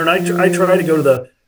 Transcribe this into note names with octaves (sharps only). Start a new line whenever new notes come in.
F3